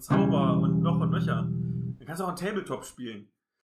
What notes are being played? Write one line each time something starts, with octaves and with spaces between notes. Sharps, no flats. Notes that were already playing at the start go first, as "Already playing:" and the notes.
B1 E2 C#3 E3 G3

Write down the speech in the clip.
Zauber und noch und nöcher, dann kannst du auch ein Tabletop spielen.